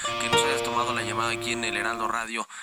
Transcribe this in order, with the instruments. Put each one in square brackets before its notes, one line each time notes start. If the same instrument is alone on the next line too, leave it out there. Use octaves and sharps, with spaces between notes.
[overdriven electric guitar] F4 D5
[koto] A#4